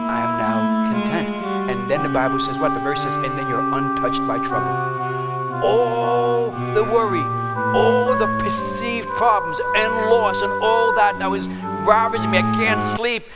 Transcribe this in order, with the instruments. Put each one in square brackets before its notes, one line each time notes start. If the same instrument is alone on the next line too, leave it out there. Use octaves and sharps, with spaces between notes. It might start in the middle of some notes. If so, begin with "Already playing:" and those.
Already playing: [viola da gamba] A#3 [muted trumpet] E4
[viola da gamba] A3
[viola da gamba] G#3 [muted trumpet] F4
[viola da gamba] G3 [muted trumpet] F#4
[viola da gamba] C#3 [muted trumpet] G4
[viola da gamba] C#3 [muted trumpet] G4
[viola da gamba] D3
C#3
C#3
[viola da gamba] C3 [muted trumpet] F#4
[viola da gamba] C3 [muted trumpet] F#4
[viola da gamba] B2 [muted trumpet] F4
[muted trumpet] F#4
[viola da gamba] B2 [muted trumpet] G4
[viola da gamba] A#2
[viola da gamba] A2 [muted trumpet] B4
[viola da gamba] A2 [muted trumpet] C#5
[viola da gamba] G2 [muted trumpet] C5
[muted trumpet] B4
[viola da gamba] G2 [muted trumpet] B4
[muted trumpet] B4
[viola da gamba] F#2
[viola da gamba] G2 [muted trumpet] A4
[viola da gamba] A2 [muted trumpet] G#4
[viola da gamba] G#2 [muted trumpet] F#4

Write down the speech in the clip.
I am now content. And then the Bible says what? The verse says, and then you're untouched by trouble. All the worry, all the perceived problems and loss and all that that was ravaging me. I can't sleep.